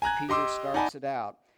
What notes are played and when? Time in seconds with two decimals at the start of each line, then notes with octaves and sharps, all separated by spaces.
0.02 G#5 A#5 F#6 G#6
0.29 G4 D#5 C6 D6 E6
0.74 D#4 D5 F#5 G#5 A5 B5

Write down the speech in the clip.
Peter starts it out.